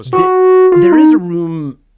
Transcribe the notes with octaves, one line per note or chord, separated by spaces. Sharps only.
F#4
F4
D#4